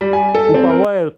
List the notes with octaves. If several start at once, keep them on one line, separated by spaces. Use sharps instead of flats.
G3
G#5
A4
C4
A#4